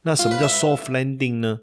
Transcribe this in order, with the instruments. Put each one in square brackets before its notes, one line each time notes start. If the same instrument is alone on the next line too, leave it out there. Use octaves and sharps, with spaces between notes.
[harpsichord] F4
B4
E5